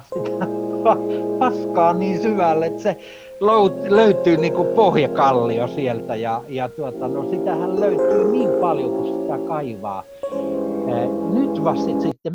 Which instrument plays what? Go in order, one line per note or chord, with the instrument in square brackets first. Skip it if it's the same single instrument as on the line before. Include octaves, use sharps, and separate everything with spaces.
[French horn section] A#2 G#3 E4 G#4 [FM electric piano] C5
[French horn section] C3 F3 G#3 C4 F4 [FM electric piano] C#5
[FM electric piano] C5
A#4
[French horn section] F3 A#3 C#4 E4 G4
[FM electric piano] G#4
C5
G#4
A#4
C5
C#5
C#5
[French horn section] G2 E3 G#3 C#4 [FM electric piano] C5